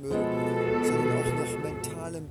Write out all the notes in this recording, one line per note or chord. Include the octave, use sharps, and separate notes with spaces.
B2 F3 G#3 B3 A4